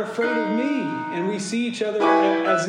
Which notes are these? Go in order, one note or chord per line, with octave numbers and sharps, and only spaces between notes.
D#4 F#6 C7
E4 G4 B4 G#5 C#6 D6
E5 E6 F#6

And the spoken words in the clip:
afraid of me. And we see each other as